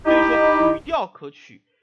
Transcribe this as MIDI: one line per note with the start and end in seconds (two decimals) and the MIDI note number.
0.06 0.72 63
0.06 0.72 64
0.06 0.72 67